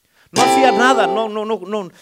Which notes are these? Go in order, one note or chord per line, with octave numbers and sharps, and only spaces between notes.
C4 E4 G4 A4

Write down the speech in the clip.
No hacía nada, no, no, no, no.